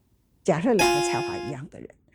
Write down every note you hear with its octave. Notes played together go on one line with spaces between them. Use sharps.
F4 G#5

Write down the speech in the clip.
假设两个才华一样的人，